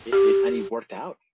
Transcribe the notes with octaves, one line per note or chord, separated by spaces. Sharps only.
G4